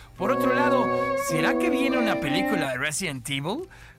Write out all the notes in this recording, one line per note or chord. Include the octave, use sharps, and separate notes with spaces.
B2 B3 C4 C#5
A#3 B3 E4
C4 D5
C4 D4